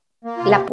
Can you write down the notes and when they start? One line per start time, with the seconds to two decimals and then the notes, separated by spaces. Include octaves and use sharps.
0.25 A#3
0.37 F4
0.43 C3
0.50 G4